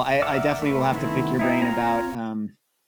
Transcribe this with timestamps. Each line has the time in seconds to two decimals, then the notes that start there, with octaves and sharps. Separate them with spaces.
0.22 A#4 D5 E5 F#5 D6
0.62 A3 B4
0.92 D#3 A3 B3 C4 E4
1.39 C4 D#4 E4
1.62 C4 F4 C#5 A#5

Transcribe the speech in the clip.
I, I, definitely will have to pick your brain about um,